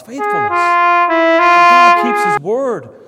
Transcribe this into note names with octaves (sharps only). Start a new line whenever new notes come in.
G#4
F4
E4
F4
G#4